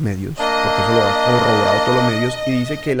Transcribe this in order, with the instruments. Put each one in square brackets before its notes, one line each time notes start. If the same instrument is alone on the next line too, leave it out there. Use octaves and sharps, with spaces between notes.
[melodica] A#3 D4 [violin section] D#5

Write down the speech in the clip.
medios, porque eso lo ha corroborado todos los medios, y dice que el